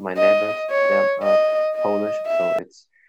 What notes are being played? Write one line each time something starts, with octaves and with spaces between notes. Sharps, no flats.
D#5
C#5
D#5
D#5
E5